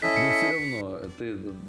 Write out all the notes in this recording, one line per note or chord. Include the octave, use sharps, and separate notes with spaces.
C#4 E4 A4 D#5 B6
C#7
B6